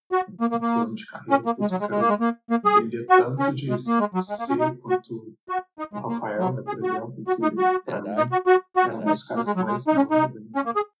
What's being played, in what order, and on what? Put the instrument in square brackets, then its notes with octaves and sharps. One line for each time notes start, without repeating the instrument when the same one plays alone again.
[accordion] F#4
A#3
A#3
A#3
C#4
A#3
G#3
F#3
G#3
G#3
A#3
G#3
A#3
A#3
G#4
F#4
C#4
G#3
A#3
G#3
F#3
G#3
A#3
C#4
D#4
F#4
F#4
D#4
G#3
A#3
F#3
G#4
F#4
F#4
D#4
F#4
D#4
F#4
F#4
F#4
D#4
A#3
G#3
F#3
G#3
D#4
C#4
D#4
C#4
A#3
G#4